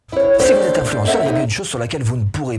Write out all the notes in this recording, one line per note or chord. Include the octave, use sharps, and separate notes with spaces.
E4 C#5
A3 A#3 D4 G4 C5
A#3 A4 E5 F#5
D#4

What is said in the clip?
Si vous êtes influenceur, il y a bien une chose sur laquelle vous ne pourrez